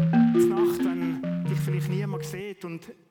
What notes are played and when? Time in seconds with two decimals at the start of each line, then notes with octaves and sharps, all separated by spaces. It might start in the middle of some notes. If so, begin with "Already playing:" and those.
Already playing: E3
0.13 A#3
0.35 F4
0.57 F4
0.79 C4
1.01 C4
1.23 F3
1.45 D3
1.67 D3
1.89 D3
2.12 A#4